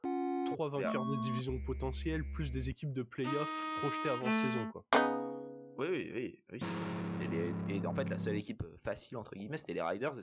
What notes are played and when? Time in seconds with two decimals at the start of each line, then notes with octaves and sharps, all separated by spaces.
0.04 C#4 F4 F#5
0.84 A3 C#6
1.49 C#2
3.24 D#4
4.23 A3
4.93 C#3 B3 D#4
6.61 G#2 F3 E4 G#4 A#5